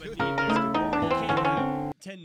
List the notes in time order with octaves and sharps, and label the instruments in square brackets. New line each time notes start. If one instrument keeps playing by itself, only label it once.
[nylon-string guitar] C#3 [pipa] A#4
[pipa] A#4
[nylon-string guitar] A3 [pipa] D#4
[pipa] E4
[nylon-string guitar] E2 [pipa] D#4
[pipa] D4
[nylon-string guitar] E3
[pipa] C4
[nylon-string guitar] D3 [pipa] C#4
[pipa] C4
C#4
[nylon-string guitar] C4